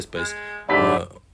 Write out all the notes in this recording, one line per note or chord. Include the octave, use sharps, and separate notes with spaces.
G#3
G#2 D3 G3 A3 D5 B5 B6